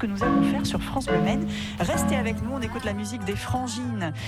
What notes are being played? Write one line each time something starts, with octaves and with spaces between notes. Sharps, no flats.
E3 G#3 C#4 E4 B4
D#3 G#3 D#4 A4 C#5
E3 G#3 B3 D#4